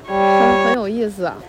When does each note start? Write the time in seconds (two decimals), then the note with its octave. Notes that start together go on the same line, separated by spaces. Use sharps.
0.11 G3 C#5